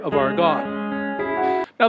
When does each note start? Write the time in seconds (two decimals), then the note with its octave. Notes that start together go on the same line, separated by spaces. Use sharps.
0.12 G#3 G#4
0.39 C#4
0.65 G#3
0.92 C#4
1.19 E4 G#4
1.37 F#4
1.46 E4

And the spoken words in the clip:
of our God. Now,